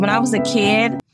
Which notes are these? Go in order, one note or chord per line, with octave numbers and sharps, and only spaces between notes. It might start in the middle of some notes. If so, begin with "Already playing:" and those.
Already playing: C#3 G#3 B3
B3 G5
B3 E5
C#3 G5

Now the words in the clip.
when I was a kid,